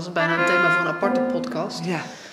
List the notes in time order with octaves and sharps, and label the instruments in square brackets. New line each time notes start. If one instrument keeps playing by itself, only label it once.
[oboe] D4
E4
[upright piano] C4 [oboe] F4
[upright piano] B3
C4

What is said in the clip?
is bijna een thema voor een aparte podcast. Ja.